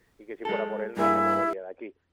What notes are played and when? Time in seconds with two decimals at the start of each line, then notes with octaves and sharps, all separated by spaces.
0.45 G#3 A4
0.97 G2 A#3 E4 G#4